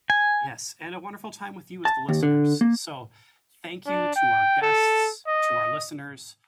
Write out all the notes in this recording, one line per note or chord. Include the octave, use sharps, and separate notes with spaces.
G#5
A5
D#2
D3
A#3
D4
G5
A4
D#5